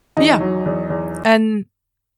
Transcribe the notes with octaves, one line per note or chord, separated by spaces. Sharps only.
E2 D#4
F#3
E2
E2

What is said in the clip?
Yeah. And